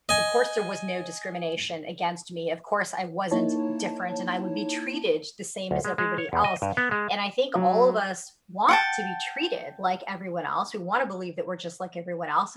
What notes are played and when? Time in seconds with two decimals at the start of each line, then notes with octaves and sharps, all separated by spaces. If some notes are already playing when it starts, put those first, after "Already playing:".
0.09 D#5 G#5
3.31 A#3 D#4 E4 C#5 A5
5.71 D2
5.85 G#3
5.98 G#3
6.18 C#5
6.33 E2
6.44 D#5
6.62 G2
6.77 B3
6.91 G#3
7.55 F#3
8.69 F#5 G5 A5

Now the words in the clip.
of course there was no discrimination against me. Of course I wasn't different and I would be treated the same as everybody else. And I think all of us want to be treated like everyone else. We want to believe that we're just like everyone else.